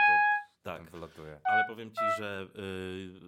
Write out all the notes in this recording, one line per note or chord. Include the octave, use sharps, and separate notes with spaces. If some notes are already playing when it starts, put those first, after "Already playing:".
Already playing: G#5
F#5
E5